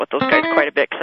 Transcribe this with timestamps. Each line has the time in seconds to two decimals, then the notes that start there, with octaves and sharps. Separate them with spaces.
0.21 C4
0.32 D#4
0.43 E4